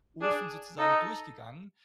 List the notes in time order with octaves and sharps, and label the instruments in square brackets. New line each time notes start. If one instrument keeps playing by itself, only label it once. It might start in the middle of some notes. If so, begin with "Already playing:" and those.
[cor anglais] D4 [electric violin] G#4
[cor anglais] D#4 [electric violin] A4